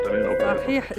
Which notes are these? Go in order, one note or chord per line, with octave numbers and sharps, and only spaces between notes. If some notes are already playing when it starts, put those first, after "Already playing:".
Already playing: B4
C5
C5
C#5